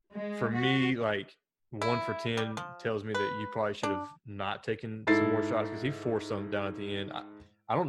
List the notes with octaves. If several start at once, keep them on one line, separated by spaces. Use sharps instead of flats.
G#3
F#4
E4
G3
F3
B4
D4
G#2 E4 A4 A6 C7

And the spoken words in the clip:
for me, like one for ten tells me that you probably should have not taken some more shots because he forced some down at the end. I, I don't